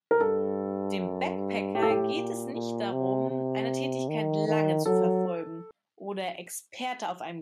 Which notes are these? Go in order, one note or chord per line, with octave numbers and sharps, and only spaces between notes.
A#4
G2 A4
F#2
G2
A2 G4
A4
G4
A#2
A#2
C3
C3
D#3
D#3
F#3 A4